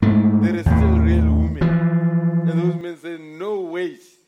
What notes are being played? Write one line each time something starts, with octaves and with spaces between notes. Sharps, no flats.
G#2 A3
D#2 A2
E3 F3